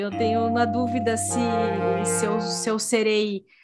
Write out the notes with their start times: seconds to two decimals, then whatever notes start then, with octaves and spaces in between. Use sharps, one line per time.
0.12 G2 E4 F5
1.31 F3 A#4 G#5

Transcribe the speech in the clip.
Eu tenho uma dúvida se, se, eu, se eu serei